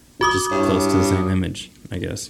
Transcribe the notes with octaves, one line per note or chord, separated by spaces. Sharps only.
F#4 D6 D#6
G2 E4 C#5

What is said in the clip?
just close to the same image, I guess.